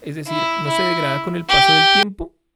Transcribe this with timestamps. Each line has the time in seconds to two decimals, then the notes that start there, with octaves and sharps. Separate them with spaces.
0.28 E4
0.68 E4
1.49 G4